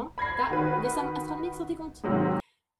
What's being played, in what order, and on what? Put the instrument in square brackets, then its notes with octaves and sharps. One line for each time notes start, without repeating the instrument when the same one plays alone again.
[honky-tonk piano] B5 G#6 A#6 C7
D#3 F#4 B4
G#2 C3 D#3 F#3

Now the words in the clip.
Hein. Tu as des sommes astronomiques sur tes comptes.